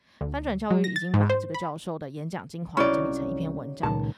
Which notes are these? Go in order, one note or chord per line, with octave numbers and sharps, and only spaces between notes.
D2
F#3
A#6
A6
G#2
C5
B5
C2 C#3 F#3 C#4 D#4 E4 D5 B5
C#2 A#2 D#3 A5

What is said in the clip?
翻转教育已经把这个教授的演讲精华整理成一篇文章，